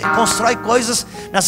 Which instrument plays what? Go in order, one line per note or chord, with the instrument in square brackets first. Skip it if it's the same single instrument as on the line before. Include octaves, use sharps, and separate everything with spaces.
[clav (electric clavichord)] D#3 G3